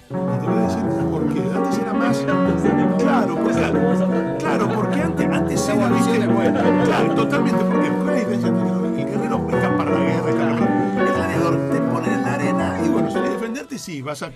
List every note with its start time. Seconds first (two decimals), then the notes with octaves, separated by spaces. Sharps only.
0.10 C#3 F#3
0.28 B2
0.46 F#3 A#3 E4 G4
0.64 F#2
0.82 C#3 E3 G3
1.01 E2
1.19 D3 A#3
1.36 F#3
1.55 C#4 G4 A#4
1.73 G3
1.91 A#3 C#4
2.09 C#3
2.28 F#3 C#4
2.45 E2
2.64 D3 G3 A#3 D4
2.82 F#3
3.00 A#3 C#4
3.17 G3
3.36 A#3 E4
3.54 E2
3.72 D3 F#3 B3
3.91 F#3
4.08 B3 E4 A#4
4.26 C#3
4.45 F#3 A#3 E4 A#4
4.63 B2
4.81 F#3 B3 F#4
4.99 E2
5.17 D3 F#3 B3 E4
5.35 E2
5.53 C#3 G3 C#4
5.71 A#2
5.90 F#3 A#3 C#4 G4
6.08 A#2
6.26 G3 A#3 E4
6.45 G2
6.62 F#3 B3 D4 A#4
6.80 C#3
6.98 E3 G3 C#4
7.17 C#3
7.35 F#3 A#3
7.53 F#3
7.71 B3 D4 A#4 C#5
7.89 F#3
8.07 B3 F#4 B4 D5
8.26 A#2
8.43 F#3 A#3 E4 A#4
8.61 F#3
8.79 A#3 E4
8.98 C#3
9.16 G3 A#3
9.34 E2
9.52 B2 F#3 B3 F#4
9.70 G2
9.88 F#3 C#4 E4 A#4
10.06 B2
10.24 A#3 E4 A#4
10.42 A#2
10.61 G3 B3 D4
10.79 G3
10.97 B3 F#4 C#5
11.15 F#2
11.33 C#3 E3
11.51 C#3
11.70 E3 A#3 C#4 E4
11.87 B2
12.06 G3 B3
12.24 B2
12.42 F#3 C#4 G4 C#5
12.60 F#2
12.78 E3 A#3 E4
12.97 G3
13.14 B3 F#4 A#4 C#5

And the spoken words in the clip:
Y te voy a decir por qué. Antes era más. Claro, porque, no claro, porque antes, antes era, viste. Claro, totalmente. ¿Por qué? ¿Cuál es la diferencia entre el guerrero? El guerrero está para la guerra, está preparado. El gladiador te ponen en la arena y bueno, salí a defenderte, sí, vas a